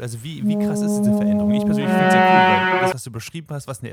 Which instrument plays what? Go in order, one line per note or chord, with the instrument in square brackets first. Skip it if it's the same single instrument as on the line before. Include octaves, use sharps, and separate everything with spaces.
[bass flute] G#3
[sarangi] F#3